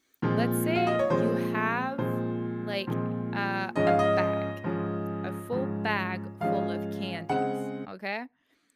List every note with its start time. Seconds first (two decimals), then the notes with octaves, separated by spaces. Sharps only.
0.22 A#2 F3 G#3 C4
0.76 F5
0.87 D#5
0.99 C#5
1.10 A#2 F3 G#3 C4 C5
1.98 A#2 F3 G#3 C4 C5
2.87 A#2 F3 G#3 C4
3.76 G#2 F3 G#3 C#4 D#5
3.87 F5
3.99 D#5
4.64 G#2 F3 G#3 C#4
5.52 G#2 F3 G#3 C#4
6.40 G#2 F3 G#3 C#4 F5
7.29 C#3 G#3 C4 F#5